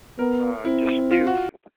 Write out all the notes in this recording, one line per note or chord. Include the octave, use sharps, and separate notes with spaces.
B3 A#4
C4 E4
F4
F#4